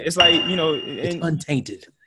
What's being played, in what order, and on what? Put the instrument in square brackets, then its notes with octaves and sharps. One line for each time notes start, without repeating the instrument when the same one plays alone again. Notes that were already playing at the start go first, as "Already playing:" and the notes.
[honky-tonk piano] F7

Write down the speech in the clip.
Yeah, it's like you know, it's untainted.